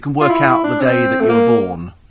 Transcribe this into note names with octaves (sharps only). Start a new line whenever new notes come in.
F4
E4
D4
C4
A3
A#3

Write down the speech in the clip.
can work out the day that you were born.